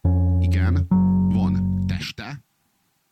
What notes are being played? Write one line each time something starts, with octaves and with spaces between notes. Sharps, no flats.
F2 C#4
F#1 F#3